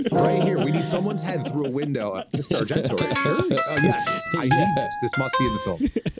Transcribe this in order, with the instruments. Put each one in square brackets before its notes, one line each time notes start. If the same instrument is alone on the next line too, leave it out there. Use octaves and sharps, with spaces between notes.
[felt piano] D#3 F#3 G3 A#4 C5 F5
[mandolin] D4
C#4
E5
G#5
E5
G#5
F5
C5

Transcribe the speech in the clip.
right here. We need someone's head through a window. Uh, Mr. Argento, are you sure? Oh, yes. I Yeah. need this. This must be in the film.